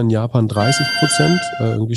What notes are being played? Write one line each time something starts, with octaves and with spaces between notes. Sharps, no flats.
F5 G6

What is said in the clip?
In Japan 30 Prozent. Äh, irgendwie